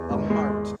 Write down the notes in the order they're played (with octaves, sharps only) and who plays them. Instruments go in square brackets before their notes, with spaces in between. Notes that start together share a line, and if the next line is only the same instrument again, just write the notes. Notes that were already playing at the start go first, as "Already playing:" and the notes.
Already playing: [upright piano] E2
G#1
G#3
G#3